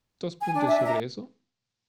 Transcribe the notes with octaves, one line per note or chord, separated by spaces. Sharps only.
G#5
D4
E5
A#5